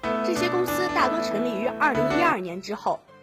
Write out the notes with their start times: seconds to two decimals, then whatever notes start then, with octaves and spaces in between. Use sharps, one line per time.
0.03 A3 B3 E4
0.35 B2 D4
0.67 E3 D4
0.89 D4
0.99 A3 B3 E4
1.31 E3
1.63 A3
1.94 D3 B3 E4
2.10 D4 F#4